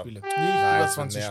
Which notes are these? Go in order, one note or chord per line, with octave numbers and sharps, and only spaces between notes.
G4